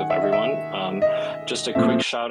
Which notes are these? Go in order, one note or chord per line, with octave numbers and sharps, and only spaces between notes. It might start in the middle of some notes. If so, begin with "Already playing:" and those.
Already playing: D#3 F#5 G#5
E5
D#5
E5
D#5
A#2 F3 A3 C4 E5